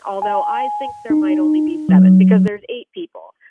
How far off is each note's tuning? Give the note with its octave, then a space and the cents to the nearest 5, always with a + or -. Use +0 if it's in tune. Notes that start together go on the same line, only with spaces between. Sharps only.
G#5 +5
D#4 -25
F#3 +15